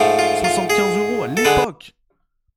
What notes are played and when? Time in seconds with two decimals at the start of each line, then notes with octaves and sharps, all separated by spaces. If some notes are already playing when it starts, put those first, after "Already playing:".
Already playing: G#2 F3 A3
0.19 F4
0.44 F4
0.70 G#4
1.37 A4
1.45 D3 G#3 B4